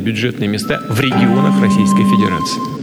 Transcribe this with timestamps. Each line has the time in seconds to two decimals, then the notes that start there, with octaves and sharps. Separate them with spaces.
0.63 E6
1.12 G3 G5
1.32 C6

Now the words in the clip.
бюджетные места в регионах Российской Федерации,